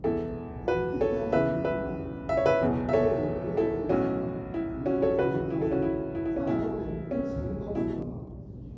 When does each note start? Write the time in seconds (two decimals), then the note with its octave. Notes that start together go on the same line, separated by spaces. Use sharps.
0.04 E1 E2 E3 E4 A4
0.68 F#4 B4
1.01 A4 C#5
1.32 E2 C#3 E3 B4 E5
1.65 B4 E5
2.29 E5
2.37 C#5
2.46 B4 E5
2.61 F#1 E2 B2 F#3
2.89 E5
2.93 A4 C#5
3.57 E4 A4
3.89 B1 A2 F#3 C#4 F#4
4.54 E4
4.86 C#4 F#4
5.02 A4 C#5
5.18 C#2 C#3 E3 F#4 B4
5.50 E4
5.61 E4 A4
5.71 C#4 F#4
5.82 E4
6.15 E4
6.25 E4
6.36 C#4
6.47 B1 B2 F#3 E4
7.11 C#4
7.75 B2 F#3 E4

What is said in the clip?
呃不该成功吗？借李德用的一句话，我们一位尊王大师在爱多美不成功是什么？